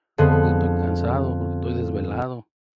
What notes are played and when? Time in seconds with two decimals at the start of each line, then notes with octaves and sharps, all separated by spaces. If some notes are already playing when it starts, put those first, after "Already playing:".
0.18 F2 D3 G#3 B3